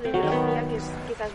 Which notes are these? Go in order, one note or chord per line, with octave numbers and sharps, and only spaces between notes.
C4
F#3
D#3
B3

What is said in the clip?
de biología, que es quizás